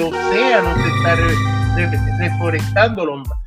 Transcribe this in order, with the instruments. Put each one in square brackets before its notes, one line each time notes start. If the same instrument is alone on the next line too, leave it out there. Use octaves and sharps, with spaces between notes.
[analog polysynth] F#4 A#4 G5
[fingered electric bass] G#2 C3 B3 [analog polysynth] D6 A#6 B6
[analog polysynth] G5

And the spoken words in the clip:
océano se está reforestando,